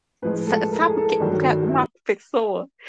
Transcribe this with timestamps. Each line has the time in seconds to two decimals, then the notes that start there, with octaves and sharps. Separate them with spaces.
0.22 A2 F3 G#3 B4
0.47 A4
0.72 A#4
0.80 A4
0.89 G#4
0.98 A4
1.20 G2 D#3 F#3 D#4
1.69 E4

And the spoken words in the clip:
Sa- Sabe o que, que é uma pessoa